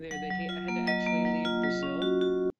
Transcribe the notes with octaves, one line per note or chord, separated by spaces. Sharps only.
F#3 F#5
F#3
F4
A#3
F#3 D#5
A#3
F#3
F4
F#3
C#4
F#4
F#4